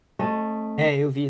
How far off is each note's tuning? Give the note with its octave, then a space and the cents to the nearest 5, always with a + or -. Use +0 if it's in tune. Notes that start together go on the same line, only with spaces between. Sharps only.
A3 +0 C#4 -40 D#5 +0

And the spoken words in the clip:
É, eu vi.